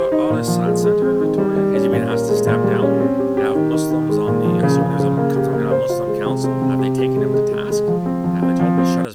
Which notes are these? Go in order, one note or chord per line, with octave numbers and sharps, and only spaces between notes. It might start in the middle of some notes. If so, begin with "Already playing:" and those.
Already playing: G4 C5
D#4
A#2
F3
G#3
G#3
C4
D#3
G3
G3
C#4
A#2
A#4
G#3
A#2
G3
C#4
C4
G4
G4
D#3
D#3
D#3
G#3
A#2
F3
C#3
C#3
C#3
A#3
G4
A#3
C5
F4
G#3
C3
C4
C3
G4
G4
G#3
G#3
G#3
G#3
F3
C4
F3
C4
F3
C4